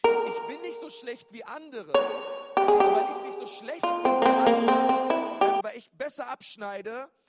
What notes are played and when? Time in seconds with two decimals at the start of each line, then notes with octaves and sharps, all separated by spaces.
0.04 A#4
1.94 C#5
2.57 G4
2.68 G#4
2.80 G4
3.83 F4
4.05 C4
4.22 A#3
4.26 C4
4.47 A#3
4.68 C4
4.89 C4
5.10 E4
5.41 G4